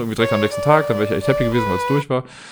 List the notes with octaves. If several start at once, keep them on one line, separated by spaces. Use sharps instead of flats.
C#5
D5
D5
B4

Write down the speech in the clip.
Irgendwie direkt am nächsten Tag, dann wäre ich echt happy gewesen, weil es durch war.